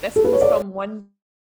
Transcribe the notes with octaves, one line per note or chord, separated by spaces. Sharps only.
A4
B4
C#5
D5